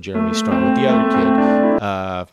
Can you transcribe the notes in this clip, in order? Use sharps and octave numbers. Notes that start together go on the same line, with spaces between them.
A3
C4
A3
C4
D4
E4